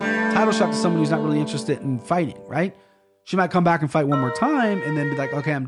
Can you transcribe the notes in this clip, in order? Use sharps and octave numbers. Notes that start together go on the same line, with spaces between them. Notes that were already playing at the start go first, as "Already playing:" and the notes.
G2 G3 A3
A#4 D#5 C6 E6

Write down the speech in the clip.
title shot to someone who's not really interested in fighting, right? She might come back and fight one more time and then be like, okay, I'm